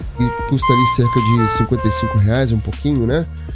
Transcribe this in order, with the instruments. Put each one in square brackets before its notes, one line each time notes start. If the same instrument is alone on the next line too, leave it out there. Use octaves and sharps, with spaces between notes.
[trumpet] A#4
C6
C6
A4
C5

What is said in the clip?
e custa ali cerca de 55 reais, um pouquinho, né?